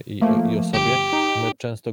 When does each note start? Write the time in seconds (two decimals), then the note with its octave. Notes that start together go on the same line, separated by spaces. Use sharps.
0.21 F3 A3 A#3
0.73 G1 G4
1.13 D#4